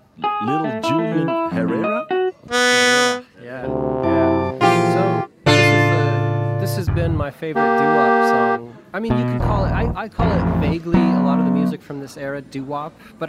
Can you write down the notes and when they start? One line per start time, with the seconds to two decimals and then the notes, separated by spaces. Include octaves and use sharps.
0.24 G#4
0.48 G4
0.64 A3
0.84 E4
0.99 A3
1.12 E3
1.28 E4
1.51 F2
1.68 A2
1.84 D#5
2.11 F#4
2.51 B3
3.63 D2 C3
4.03 F#2 E4 A5 D6
4.61 A#2 E3 F3 F4 G4 G#4
5.46 A2 C#3 D4 F4 A4
6.87 D1 F#2
7.55 A#3 G4
9.10 B2
9.40 D#1 A#1
10.19 A1 F2
10.94 F#3 B3